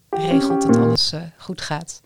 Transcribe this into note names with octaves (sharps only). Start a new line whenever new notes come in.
G4
C#4
G4
A#2